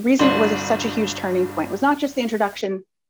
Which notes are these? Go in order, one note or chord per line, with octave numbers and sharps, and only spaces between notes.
G1 C2 G2 F4 F#4 D5 C6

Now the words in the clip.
reason it was a, such a huge turning point was not just the introduction